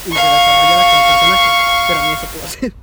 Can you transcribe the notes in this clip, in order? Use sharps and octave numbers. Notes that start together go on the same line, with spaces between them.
F5 C#6